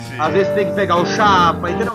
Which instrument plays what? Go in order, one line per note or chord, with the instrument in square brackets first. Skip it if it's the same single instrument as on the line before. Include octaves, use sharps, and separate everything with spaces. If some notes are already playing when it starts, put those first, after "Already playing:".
Already playing: [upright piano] A#2
[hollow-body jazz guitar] G2 D3 G3 D4
[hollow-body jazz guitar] A#2 G3 A#3 G4 [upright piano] D3
[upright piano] F2
G2
[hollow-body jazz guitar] A#2 G3 A#3 G4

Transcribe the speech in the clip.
Sim, sim. Às vezes tem que pegar o chapa, entendeu?